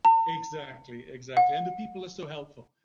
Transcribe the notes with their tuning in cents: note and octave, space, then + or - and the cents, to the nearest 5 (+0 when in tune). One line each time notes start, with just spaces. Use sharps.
A5 +45
F#5 -35